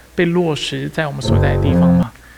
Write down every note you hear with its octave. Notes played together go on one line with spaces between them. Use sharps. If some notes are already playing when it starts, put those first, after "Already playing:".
F#1
F2